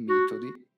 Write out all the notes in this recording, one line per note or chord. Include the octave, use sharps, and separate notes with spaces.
F#4